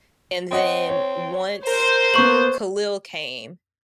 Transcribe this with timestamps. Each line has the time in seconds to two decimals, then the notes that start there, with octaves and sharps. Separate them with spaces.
0.51 C4 C#5 D#5 F#5
0.89 C#5
1.67 A#4 C5
2.14 A#3 B3 C#6 G6 F#7